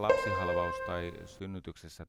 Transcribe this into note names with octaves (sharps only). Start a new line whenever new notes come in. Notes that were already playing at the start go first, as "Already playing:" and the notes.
C5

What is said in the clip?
lapsihalvaus tai synnytyksessä